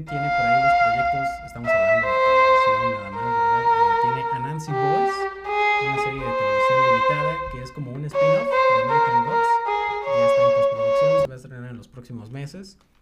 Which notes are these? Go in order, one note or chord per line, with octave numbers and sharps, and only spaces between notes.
F5
E5
C5
A#4
G4
G#4
C5
C#5
C5
A#4
A#4
G#4
C#5
C#5